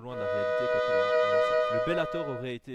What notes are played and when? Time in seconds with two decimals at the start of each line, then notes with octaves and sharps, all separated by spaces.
0.14 B4 D#5